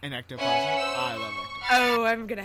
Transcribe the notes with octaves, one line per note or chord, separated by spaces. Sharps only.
C#4 B4 E5 F#5 G#5
C5 E6
C#6
F#5 B5 F6 A6 C#7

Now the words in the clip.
And ectoplasm. I love ectoplasm. Oh, I'm gonna.